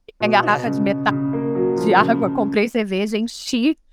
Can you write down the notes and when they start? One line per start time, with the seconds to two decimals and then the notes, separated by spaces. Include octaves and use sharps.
0.20 B2
0.66 C#3
1.10 C#3
1.33 A#3
1.55 F#3
1.77 F3
2.00 C#3
2.22 C#3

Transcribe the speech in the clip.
peguei a garrafa de metal de água, comprei cerveja, enchi